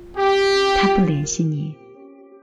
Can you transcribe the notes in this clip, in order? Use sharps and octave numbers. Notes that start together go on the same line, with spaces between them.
G4